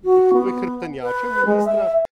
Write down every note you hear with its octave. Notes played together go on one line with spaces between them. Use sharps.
F#4
B3
B4
G#3
E5